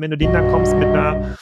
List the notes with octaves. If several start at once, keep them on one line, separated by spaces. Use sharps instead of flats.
B1 G2 F#4 D#5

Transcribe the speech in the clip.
Wenn du denen dann kommst mit einer